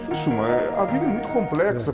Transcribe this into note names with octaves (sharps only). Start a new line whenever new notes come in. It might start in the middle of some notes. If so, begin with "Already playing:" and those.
Already playing: A#3 D#4
D#3 F#5
A#4
D#4 D#5
A#3
F5
D#3
F#5
A#4
D#4 F#5